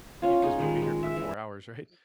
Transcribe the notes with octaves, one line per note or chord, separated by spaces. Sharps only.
C#4 F4
D#4 G#4
D#3 G3 G#3
G#3
E5
E3